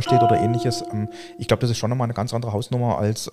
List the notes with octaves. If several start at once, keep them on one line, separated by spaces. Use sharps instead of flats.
E4 F4 F5 B5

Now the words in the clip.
steht oder ähnliches, ähm, ich glaube, das ist schon nochmal eine ganz andere Hausnummer, als